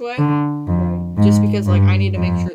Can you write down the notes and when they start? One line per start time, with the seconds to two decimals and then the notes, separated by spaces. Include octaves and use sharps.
0.18 D3
0.67 F2
1.17 G#2
1.66 G2
2.16 F2